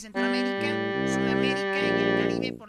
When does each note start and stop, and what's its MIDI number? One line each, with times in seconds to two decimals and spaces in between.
0.16 2.51 55
0.16 0.51 59
0.58 0.94 45
0.94 1.53 36
1.79 2.54 34